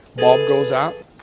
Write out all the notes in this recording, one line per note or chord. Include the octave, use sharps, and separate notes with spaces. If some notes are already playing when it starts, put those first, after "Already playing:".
G#4 A4 B4